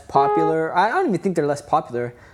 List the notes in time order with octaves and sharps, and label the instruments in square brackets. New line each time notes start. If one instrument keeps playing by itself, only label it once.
[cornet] G#4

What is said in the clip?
popular i don't even think they're less popular